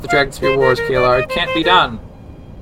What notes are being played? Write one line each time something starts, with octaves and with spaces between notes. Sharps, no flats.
F5
C5
A#4
A#4
D5
D#5
C5
C5
A#4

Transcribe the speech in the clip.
the Dragonspear Wars, Caelar. It can't be done.